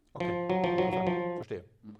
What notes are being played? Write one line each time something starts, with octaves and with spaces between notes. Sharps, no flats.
F3
F#3
F3
F#3
F#3
F3